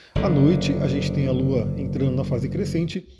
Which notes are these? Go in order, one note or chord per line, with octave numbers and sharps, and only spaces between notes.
F#1 D3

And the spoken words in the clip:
à noite, a gente tem a lua entrando na fase crescente.